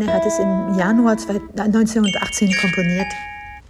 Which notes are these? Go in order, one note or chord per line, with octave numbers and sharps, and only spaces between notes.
E4 E5
C#7 F7 G7
G#6 A#6 C#7 D7 F7
G#5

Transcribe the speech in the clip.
Er hat es im Januar 1918 komponiert,